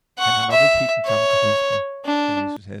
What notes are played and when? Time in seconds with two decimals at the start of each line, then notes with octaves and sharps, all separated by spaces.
0.19 F#5 C#6
0.51 E5
1.06 C#5
2.05 D4